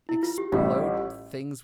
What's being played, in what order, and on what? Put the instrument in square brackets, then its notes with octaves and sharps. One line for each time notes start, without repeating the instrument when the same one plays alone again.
[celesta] E4
F4
G4
[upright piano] A1 A2 G3 [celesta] F4